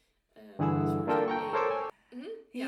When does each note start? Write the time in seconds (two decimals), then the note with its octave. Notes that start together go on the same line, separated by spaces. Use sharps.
0.59 G2 D3 E3 G#4 F#5 E6
1.07 A#3 D4 F4 A4 A#4 G5
1.28 G5 A#5 C#6
1.53 A4 A#4 C5 C#5 D6 E6
1.71 G#5